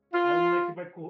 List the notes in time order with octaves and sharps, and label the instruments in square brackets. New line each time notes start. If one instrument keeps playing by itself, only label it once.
[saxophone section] F4